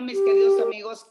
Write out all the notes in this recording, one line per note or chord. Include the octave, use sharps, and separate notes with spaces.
G4
A#4